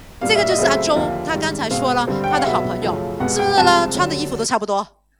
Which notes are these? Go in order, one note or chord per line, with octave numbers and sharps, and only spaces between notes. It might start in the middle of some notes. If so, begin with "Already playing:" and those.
A#2 G3 A#3 F5
E5
D#5
C#2 C#3 F#3 A3 C4 E5
D#2 D3 F3 A#3
G#2 D#3 G3
B2 G#3 C4 F5
G2 D3 G3 C4
G5
F#5
F5
C#2 B2 F#3 B3 E5
F#2 C#3 F3 A3
C2 B2 G#3 B3 F#5
G5
C2 C3 F3 G#3 C4 A5
D#2 D3 F#3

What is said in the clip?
这个就是阿周，他刚才说了他的好朋友，是不是呢？穿的衣服都差不多，